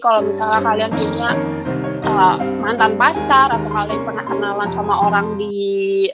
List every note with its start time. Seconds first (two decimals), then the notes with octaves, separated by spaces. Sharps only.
0.16 G2 G3 C#4
0.53 G2 G3 C#4 C5
0.91 F2 D#3 A#3 C#4
1.28 F2 D#3 A#3 C#4 C#5
1.65 C2 C3 D#3 G3 C4 C5
1.84 C#5
2.02 C2 C3 D#3 G3 C4 D#5
2.40 G2 G3 C4 F5
2.78 G2 G3 C4
3.15 D#2 D#3 G#3 G#5
3.52 D#2 D#3 G#3 A#5
3.71 C6
3.89 C3 G3 A#3 C#4 C#6
4.27 C3 G3 A#3 C#4 C6
4.64 F2 C3 F3 A#5
4.84 G#5
5.01 F2 C3 F3 C6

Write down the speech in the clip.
kalau misalnya kalian punya uh, mantan pacar atau kalian pernah kenalan sama orang di